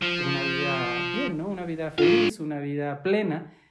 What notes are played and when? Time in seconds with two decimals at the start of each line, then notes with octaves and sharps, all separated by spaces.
0.02 F3
1.98 D4 F4 F5